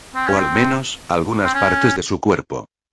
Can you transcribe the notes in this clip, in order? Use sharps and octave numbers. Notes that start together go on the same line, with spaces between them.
C4
C#4
C4
C4
C#4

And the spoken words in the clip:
O al menos, algunas partes de su cuerpo.